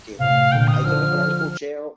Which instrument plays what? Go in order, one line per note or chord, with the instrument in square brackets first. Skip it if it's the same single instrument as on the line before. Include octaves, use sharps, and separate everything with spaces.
[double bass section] A2 C3 [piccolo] F5
[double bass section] A#2 D3 [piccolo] G5
[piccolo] D#6
[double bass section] D3 F3 [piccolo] F6